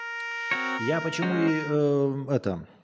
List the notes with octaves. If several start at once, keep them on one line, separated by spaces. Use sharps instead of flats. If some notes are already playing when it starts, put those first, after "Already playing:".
Already playing: A#4
C4 F#4 C#5
G#3 C#4 F#4 C5
A#4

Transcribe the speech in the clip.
Я почему и э, это...